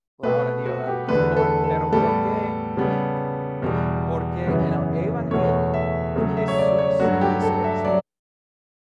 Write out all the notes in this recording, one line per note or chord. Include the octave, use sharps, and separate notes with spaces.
B2 A3 B4
F#4
G4
E2 D3 A3 B4
A4
A4
A2 G3 B3 A4
C#3 G3 B3
E2 B2 G3
F#2 C#3 E3 B3
E2 B2 A3 C#5
E5
C#3 F#3 A3
E5
C#5
D5
C#5
G2 F#3 A3 F#4
G4
A4
E5
F#3 D5